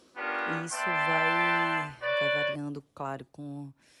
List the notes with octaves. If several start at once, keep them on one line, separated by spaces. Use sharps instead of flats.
B3 C#4 D4 F4 G4 A#4
B3 D5 E5 G5 A5 C6
F#4 B4 C#5 D5